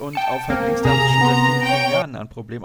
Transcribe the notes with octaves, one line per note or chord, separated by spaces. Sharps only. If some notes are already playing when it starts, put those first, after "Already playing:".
G5 A5 C#7
A#3 C4
C3 G#4 A#5 E6
B3 C6
C#5 G5